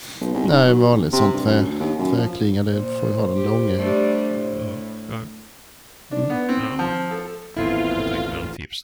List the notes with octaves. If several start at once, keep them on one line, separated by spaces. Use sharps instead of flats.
B1
C2
D#3
F#3
A#1
C3
G2
F#2
D2
D#2
F#2
F3
A#2 C5
G4
G3 A3 D4
A2
D4
B3
C4
F3
A4
A1 D#2 B3 C4 E4 F4 A4